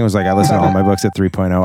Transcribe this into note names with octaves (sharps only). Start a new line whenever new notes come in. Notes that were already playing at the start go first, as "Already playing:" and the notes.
G5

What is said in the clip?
It was like I listen to all my books at 3.0.